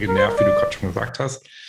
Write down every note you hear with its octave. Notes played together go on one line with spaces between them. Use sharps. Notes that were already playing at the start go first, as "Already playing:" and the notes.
A#4
C5
A#4
D5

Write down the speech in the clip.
genervt, wie du gerade schon gesagt hast.